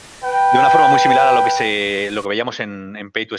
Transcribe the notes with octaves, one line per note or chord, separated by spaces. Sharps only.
B4 G5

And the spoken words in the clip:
de una forma muy similar a lo que, se, lo que veíamos en, Pay to